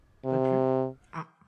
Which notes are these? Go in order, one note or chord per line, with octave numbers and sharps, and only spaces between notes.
C3